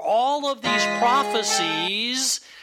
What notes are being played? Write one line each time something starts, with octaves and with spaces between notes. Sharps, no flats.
G#3 F4 D#5 A#5 B6
G#4
A4 G5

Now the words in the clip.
all of these prophecies